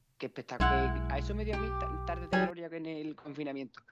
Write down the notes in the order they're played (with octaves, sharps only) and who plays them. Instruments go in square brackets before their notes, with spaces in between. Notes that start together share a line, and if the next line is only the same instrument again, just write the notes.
[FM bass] B1 [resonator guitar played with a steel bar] G#3 E4 F#5
[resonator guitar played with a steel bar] G4
[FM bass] F#3 [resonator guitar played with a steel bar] G3 G#4 G#5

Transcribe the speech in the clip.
qué espectáculo. A eso me dio a mí tarde de gloria que en el confinamiento.